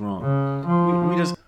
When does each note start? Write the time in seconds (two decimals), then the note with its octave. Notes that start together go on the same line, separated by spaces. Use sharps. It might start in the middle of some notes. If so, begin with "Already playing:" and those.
0.22 C#3
0.66 F3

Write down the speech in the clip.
wrong. We we just